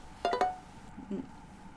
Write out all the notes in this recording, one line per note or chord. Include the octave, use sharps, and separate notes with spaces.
F5
B4
F#5